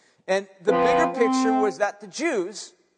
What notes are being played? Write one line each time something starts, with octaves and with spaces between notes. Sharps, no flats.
F3 B3 C4 F4 B4
C4